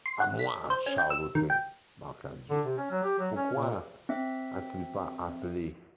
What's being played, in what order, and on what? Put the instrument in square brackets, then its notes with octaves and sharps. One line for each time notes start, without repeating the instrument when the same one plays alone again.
[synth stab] C6
F#5
B6
C5
C#4
G5
E6
D#3
G5
[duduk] D3
C3
C#4
F#3
G4
F#3
C#4
A#2
[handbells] C4 E5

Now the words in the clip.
à moi, Charlotin, Dieu. Pourquoi a-t-il pas appelé